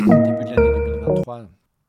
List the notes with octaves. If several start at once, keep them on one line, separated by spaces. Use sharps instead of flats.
A2 A#3 D#5
D2 A#4 D7
D#3 F#3